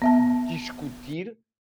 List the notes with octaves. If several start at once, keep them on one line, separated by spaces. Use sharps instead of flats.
B3 E5 A5